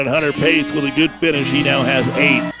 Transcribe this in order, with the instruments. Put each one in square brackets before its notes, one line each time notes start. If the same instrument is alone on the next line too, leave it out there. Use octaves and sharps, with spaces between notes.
[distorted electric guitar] F4 C5
[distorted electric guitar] G#3 [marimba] D4
[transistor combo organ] C3 E3 [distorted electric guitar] B4 D#5
[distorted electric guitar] D#2 C3 [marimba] F3 D4 D#5 [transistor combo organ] E5